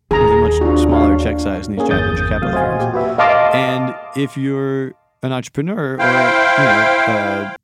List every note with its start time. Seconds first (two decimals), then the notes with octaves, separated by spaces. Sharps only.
0.11 D#2 G#4 A#5
0.61 D4 F4 F#4
0.91 F#4 C#5 F5
1.77 A#3 C#4 G#4
1.91 G1 E2 D#6 G6 A6
2.42 E2 C3 F#3 A3 F5 D#6
2.53 F#4 C5 D#5 F5 G#5
2.79 A#2 G4 G#5
2.94 F#4 B4 E5
3.18 D#5 F5 A5 C6 D6
5.99 E4 C5 F5 G5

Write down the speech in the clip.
with a much smaller check size than these giant venture capital firms. And if you're an entrepreneur or you know uh,